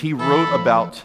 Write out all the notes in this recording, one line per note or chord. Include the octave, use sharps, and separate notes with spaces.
E3 A4 B5
F2